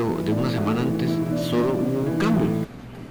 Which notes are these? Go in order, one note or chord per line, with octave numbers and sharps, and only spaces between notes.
E3 B3
A2 D4
A2 F#4
E3
B2 E4
E4
B2 D4
B2 D4
B2
E3
A2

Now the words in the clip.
de una semana antes solo hubo un cambio.